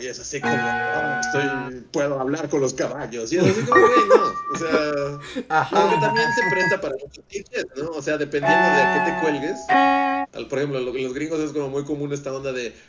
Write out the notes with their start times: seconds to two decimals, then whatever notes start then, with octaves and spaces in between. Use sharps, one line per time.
0.43 A#2 F#5 G#5 A#6
1.35 C#3
3.72 D6 A#6
5.90 A#5
6.16 G#6
6.41 B6
6.60 G#6
8.43 F#3 E5 G#5 A5
9.69 C#4 F#5 A#6